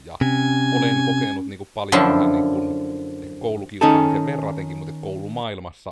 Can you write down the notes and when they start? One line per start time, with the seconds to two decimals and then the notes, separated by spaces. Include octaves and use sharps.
0.21 C3 C#4 G#5
1.92 F#2 D3 F3 E4 G5 A5
3.81 D#3 C#4 D#4 G#4 A4